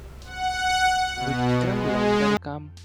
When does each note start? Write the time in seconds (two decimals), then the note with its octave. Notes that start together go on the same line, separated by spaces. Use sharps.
0.24 F#5
1.15 B2
1.67 G#3